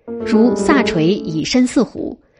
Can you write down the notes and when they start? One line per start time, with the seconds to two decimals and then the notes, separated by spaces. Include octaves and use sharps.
0.08 A#3
0.20 A3
0.33 G#3
0.46 G3
0.59 G3
0.71 G#3
0.83 A3